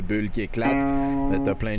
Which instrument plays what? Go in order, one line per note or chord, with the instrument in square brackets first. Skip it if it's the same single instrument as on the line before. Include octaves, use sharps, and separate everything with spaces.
[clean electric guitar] C#3